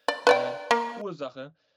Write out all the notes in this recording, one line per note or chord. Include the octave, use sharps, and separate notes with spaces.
D5
B4 D5 G5
A#3